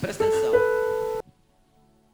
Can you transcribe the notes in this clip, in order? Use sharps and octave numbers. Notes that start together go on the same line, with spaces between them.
A4
B4